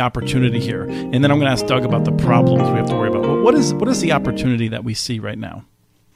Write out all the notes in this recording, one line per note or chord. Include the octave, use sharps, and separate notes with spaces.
C3 G3 D4 F4 A#4
G#3 C4 D#4 A#4
F3 C4 G4
A#2 G#3 D#4
G#3 D#4 G#4
D#3 G3 A#3
C3 F3 C4
A#3 D#4 G4
A#3 F4 C5
A#3 F4 A#4
D3 G3 D4
G3 C4 D#4 G#4
A#3 D#4 A#4